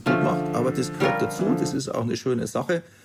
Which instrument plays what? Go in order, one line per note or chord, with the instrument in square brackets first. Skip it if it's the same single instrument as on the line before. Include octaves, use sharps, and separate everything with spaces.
[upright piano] D3 F3 [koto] A3 C#4 F4
[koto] G3 C#4 F4 A#4
[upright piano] E3
D3 F3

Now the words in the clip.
gut macht, aber das gehört dazu, das ist auch eine schöne Sache,